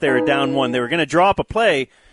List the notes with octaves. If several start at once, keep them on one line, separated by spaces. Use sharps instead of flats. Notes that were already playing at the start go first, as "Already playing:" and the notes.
D#4 B4 G#5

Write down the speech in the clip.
They were down one. They were going to draw up a play.